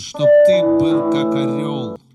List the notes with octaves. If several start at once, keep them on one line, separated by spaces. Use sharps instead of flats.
D4
E3
A2